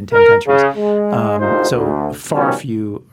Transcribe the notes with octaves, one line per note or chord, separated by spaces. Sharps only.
A#4
C#3
G#3
G#1 D2 C3 D#4 F4 C5
D2
B2 D#3 F3 G3 C#4